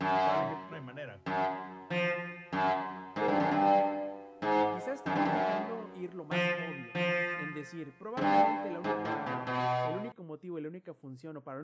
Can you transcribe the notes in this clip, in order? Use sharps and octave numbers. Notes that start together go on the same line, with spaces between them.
F#2
F#2
F3
F#2
G#2
G2
F#2
G2
G#2
F#2
G2
F#2
F3
F3
G#2
G2
G#2
A2
B2
B2